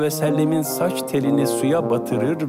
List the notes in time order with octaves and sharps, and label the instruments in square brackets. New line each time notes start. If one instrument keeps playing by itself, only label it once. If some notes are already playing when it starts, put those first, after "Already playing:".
Already playing: [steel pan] F5
[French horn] D#3 [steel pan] A#4
[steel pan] C4
D#4
[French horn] C3 [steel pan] F5
[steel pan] A#4
C4
[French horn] A#2 [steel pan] C4
[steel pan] C5
G4
[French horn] A#2 [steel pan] G#3
[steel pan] C4
[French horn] G#2
[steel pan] C5